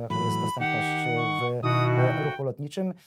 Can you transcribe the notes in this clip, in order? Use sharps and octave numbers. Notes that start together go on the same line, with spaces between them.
A2 E3 F#3 B5
D#3 G4 F#5
C#6
B2 D#3 E4 F#4 D#6
G5